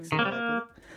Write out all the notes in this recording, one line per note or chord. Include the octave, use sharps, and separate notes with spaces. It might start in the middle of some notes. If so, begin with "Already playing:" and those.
D#3
A#3
G3
A#3